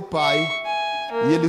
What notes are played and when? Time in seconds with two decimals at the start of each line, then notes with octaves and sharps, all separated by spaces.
0.16 E5 C#6
0.66 G#5
1.12 A#3